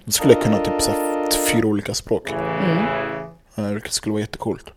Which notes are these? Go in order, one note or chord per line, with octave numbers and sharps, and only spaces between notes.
D4 F4 A4 A#4 D#5
A1 C#3 E3